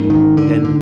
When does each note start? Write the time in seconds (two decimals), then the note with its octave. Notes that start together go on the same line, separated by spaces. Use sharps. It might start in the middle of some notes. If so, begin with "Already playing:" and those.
Already playing: G#2 F3 A#3 C#4
0.10 D#3
0.37 D3
0.65 D3